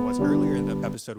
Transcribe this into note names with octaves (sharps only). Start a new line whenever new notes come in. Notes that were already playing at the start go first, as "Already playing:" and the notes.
Already playing: B3
D3 G3 D4